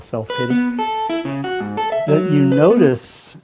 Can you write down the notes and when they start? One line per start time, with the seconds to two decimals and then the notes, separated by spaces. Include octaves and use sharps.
0.30 B4
0.50 B3
0.79 A4
1.10 E4
1.25 C#3
1.44 F#4
1.60 G#2
1.77 A4
1.92 E5
2.08 F#3
2.52 B4
2.70 B3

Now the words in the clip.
self pity. That you notice